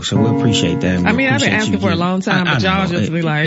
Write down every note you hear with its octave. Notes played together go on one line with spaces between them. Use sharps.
C#3 A#3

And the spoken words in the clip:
So we appreciate that. I mean, I've been asking for a long time, I, but y'all just be like,